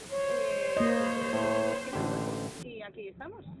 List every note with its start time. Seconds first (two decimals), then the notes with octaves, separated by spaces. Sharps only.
0.12 C5 C#5
0.77 A#3 D#5
1.33 A2
1.93 A1 D3 G4